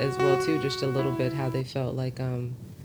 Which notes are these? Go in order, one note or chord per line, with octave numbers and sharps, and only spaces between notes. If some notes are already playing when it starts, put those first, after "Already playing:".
Already playing: F#4
F#4
F#4
E4